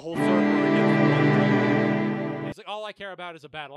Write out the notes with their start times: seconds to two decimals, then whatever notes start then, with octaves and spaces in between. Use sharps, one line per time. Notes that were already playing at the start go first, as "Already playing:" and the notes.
0.15 B2 D3 G#3 D4 E4 G4